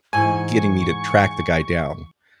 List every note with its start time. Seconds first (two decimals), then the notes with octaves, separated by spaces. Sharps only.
0.13 G#2 E3 E4 C5 G#5 C#6